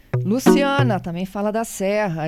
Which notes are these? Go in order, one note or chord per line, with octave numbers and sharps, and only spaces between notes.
B2
F#3 A#3 D#4 F#4
B2